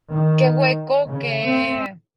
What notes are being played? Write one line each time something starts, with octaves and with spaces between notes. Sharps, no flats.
D#3
C#3
C4